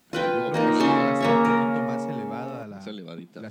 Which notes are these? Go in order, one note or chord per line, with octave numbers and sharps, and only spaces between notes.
F4 B4 G5
A#3 D#4 F4
C#3 C#4 E5 C6
A#3 C#5 E5
A#4